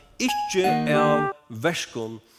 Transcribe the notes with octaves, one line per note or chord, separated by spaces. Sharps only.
G#5
D#3 A#3 D#4 F#5
G4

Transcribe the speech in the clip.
ikke av verskon